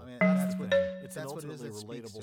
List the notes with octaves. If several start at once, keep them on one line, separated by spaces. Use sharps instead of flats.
F#3
C#5